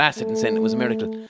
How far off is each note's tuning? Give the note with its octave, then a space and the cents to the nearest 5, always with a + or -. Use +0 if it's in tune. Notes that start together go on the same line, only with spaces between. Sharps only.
A3 +5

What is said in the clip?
acid and saying it was a miracle.